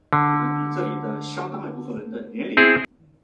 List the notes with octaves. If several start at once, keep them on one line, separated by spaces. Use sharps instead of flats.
D3
C4 E4 G#4